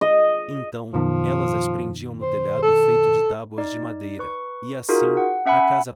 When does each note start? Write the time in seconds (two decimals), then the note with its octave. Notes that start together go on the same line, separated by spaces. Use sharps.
0.01 D#5
0.93 F#2 B2 D#3 F3
2.22 C5
2.63 A4
3.58 D#4 D5
4.19 B4 C#6
4.89 D#4 F4 F#4 G#4 A#4
5.17 F#5
5.46 C#4 E5 F#5 G#5 B5